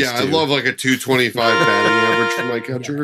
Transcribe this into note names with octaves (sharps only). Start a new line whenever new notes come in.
F4 A#4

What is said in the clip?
yeah, I love like a 225 batting average for my Yeah, catcher.